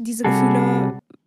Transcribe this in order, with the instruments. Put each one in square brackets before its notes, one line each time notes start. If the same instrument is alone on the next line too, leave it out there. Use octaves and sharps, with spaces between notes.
[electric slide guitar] C3 G3 F#4 G#4 A4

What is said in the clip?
diese Gefühle,